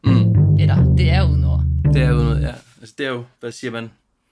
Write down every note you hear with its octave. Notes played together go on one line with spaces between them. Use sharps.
A2 F3
G2 D3 D#3
D#2 C3 F3
C2 D3